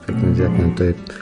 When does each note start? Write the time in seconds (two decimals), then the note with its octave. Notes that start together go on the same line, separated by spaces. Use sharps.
0.09 B2 F#3 A3 C#4
0.39 A#2 F3 G#3 D4
0.55 F#3 F#4